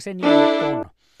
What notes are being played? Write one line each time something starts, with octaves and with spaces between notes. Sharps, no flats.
D4 E4 A4